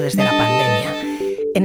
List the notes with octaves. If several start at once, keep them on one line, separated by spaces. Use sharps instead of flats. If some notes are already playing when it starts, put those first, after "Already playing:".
A4 D#5 A5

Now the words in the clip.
desde la pandemia. En